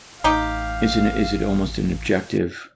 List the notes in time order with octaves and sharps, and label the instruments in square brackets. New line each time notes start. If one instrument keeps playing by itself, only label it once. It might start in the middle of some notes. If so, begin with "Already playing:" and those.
[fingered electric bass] A1 [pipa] D#4 G4 [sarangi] F5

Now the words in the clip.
is it, is it almost an objective?